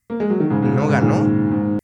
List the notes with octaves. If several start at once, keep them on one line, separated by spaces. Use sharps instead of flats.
A#3
G#3
F#3
D#3
G#2 C#3
G#2 C#3
G#2 C#3
G#2 C#3
A#2 D#3
G#2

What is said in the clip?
No ganó.